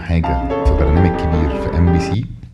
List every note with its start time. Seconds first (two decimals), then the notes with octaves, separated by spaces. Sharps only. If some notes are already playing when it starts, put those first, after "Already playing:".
0.23 F2 F5 A5
0.41 C#3
0.50 A4 C#5
0.59 F2
0.78 E3
0.85 A4
0.96 E3 G4
1.14 F2 G4
1.32 C#2 F4 A4
1.50 G3
1.70 G3
1.87 C#3 G4